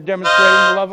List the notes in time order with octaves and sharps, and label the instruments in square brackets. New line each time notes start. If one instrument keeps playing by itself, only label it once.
[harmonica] C5 D#5 F5